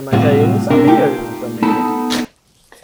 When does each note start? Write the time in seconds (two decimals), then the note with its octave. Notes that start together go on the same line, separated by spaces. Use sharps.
0.12 A2 C3 G3 F4 F#4
0.70 C3 D4 A#4
0.87 A3 D#4 F4 G4 G5
1.63 B3 D#4 A4 A5 B5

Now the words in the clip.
Mas aí eu não sabia também, né?